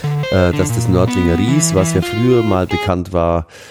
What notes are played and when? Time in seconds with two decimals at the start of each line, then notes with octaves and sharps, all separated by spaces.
0.04 D3
0.23 C5
0.53 D3
0.69 A#2
1.08 B3
1.48 E3
1.77 E3
2.02 F4
2.71 G#4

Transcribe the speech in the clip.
äh, dass das Nördlinger Ries, was ja früher mal bekannt war,